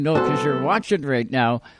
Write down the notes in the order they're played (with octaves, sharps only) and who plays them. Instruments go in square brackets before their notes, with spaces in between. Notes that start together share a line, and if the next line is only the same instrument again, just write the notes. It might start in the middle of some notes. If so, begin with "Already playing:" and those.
[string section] E3 F#3 B3 [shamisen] F#4 C5 [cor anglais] A4 [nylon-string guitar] A5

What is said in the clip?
know because you're watching right now,